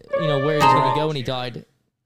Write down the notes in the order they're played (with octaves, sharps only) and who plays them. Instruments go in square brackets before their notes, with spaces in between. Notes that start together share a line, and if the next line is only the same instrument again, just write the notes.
[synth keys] C#5 [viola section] D5
[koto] D#4 G#4 C5 [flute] A5 [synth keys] A#5 C6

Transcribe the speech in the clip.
you know, where he's going Right. to go when he died.